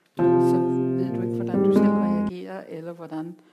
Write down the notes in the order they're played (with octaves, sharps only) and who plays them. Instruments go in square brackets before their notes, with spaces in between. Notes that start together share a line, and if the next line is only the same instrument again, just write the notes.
[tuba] C3 [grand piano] F3
[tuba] C3
A#2
[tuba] G#2 [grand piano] G3
[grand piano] G#3
[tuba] F2